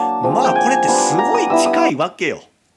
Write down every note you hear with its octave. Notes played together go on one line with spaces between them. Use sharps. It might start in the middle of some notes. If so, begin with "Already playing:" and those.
Already playing: F#3 A#3 D4 A5
F3 G#3 C4
G5
G#5
G3 B3 D4 F4
A#5
D#6
G3 B3 E4 E6
D#6